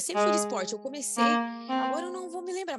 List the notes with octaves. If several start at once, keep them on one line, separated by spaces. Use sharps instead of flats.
G#3
A#3
C4